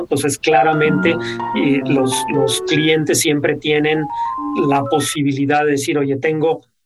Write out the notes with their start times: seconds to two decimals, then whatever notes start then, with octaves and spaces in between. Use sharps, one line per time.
0.51 E5
0.73 F6
0.85 F#2
1.03 A#2
1.40 A#5
1.55 C4
1.81 C3
1.98 G4
2.12 A5
2.34 A4
2.48 F#4
2.69 G#6
3.95 G#5
4.10 A#5
4.25 C6
4.38 D4
4.53 C6
4.69 C#5
4.86 E6
5.00 A#6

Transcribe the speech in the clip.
Entonces, claramente, los, los clientes siempre tienen la posibilidad de decir, oye, tengo